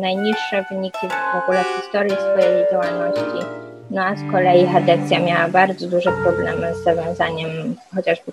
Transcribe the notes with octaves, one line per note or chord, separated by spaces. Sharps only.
F#5
G5 A5
E5 A5
C#4 A4 C5 G#5 F#6
F#4 G4
G3 F4 D5 G#5
A4 B4 D5 F5 F#5 A#5
D4 E4 F4 G4 G#4
A#2 D#4 F4
E5
D3 G3
C2 F#2 A4 A#5 F6